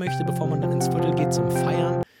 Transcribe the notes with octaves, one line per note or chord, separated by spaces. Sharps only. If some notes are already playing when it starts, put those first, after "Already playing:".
C3 G5
F3
C3
F3
C3 F#5
F3
C3 F5
F3
C3 G5
F3